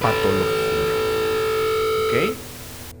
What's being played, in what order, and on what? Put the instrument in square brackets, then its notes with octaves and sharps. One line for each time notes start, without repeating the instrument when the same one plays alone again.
[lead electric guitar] A4 B4